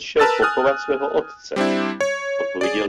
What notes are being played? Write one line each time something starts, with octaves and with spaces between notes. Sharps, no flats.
A#4 B4 A5 E6 A6
G#5 D#6 F6 F#6
G3 C4 D4 E4
C#5
G#4 D5